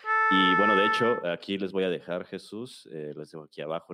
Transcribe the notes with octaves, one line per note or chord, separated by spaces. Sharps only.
A4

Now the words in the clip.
Y bueno, de hecho, aquí les voy a dejar, Jesús, eh, les dejo aquí abajo